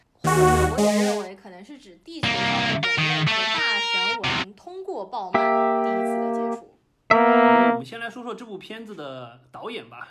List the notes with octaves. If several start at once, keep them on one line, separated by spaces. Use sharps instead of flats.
D#2 F#4
G#3
C2 A#3
A#4
D#3
A3 A4
A#4
E2 C3
A#3 G4 E5
A#3 B3 A#4 E5